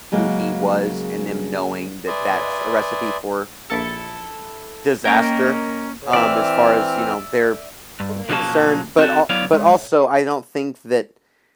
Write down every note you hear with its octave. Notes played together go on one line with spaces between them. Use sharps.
C#3 F#3 G#3 A#3
B4 D5 E5 G#5 C6 D#6
A#1 E4 A4 A6 C#7
A#3 C#4 A#4 D#5 G5 A#5
E3 C4 D5 E5 F6
G2
B1 F3 F#3 A#3 C#4 A5
C4 F#4 A4
F#3 B3 E4 C#5 D5 F5
G#3